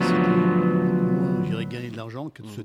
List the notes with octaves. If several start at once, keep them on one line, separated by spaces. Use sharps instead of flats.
D2 F3 F#3 B3